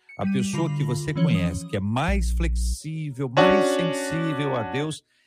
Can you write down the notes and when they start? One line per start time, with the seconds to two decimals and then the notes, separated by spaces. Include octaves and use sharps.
0.09 C#7
0.23 G3 B6 D#7
0.53 D3 F4 B5 A#6
1.15 E3 F3 C#4 C#5 F#7 G7
1.35 D#6
2.08 A#1
3.37 C#4 D4 F#4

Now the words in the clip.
a pessoa que você conhece, que é mais flexível, mais sensível a Deus,